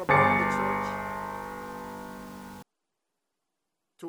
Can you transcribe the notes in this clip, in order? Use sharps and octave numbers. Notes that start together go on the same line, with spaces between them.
G1 G#4 D6 A6 C#7